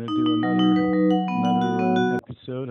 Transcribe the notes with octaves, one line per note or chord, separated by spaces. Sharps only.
D#4
D#4
F#3
D#4
B4
F#3
F#5
B3
F#5
F#4
B3
F#4